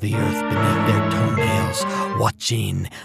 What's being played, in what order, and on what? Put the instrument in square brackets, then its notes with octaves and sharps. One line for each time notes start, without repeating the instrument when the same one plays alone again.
[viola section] A3 D4 A#4
[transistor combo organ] G#2 E3 C#5 [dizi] E6
[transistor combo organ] A2 [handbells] A#4 C7 [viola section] C#5 [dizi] A5
[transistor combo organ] G3 [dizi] C6